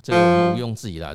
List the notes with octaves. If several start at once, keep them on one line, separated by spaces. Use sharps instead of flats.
F3